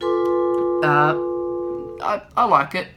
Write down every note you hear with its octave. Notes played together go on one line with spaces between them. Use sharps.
F4 A4 B4 G#5 C6 D6